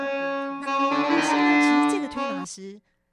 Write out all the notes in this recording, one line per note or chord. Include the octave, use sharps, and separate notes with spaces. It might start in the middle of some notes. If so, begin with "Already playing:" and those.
Already playing: C#4
C#4
C#4
D3 D4
D3 D4
E4
D#3 D#4
D3 D4
C#4